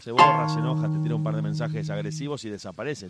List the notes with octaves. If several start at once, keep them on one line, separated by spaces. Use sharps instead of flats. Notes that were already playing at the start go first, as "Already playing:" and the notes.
D#3 C#5 F5 A5 C6